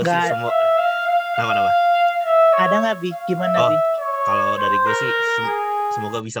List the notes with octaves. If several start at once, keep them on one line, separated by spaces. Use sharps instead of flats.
F5
E5
F5
F5
F5
E5
C#5
F5
E5
C#5
C5
A#4
G#4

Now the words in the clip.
sih semua nama nama. Ada nggak Bi? Gimana Oh. Bi? Kalau dari gue sih sem- semoga bisa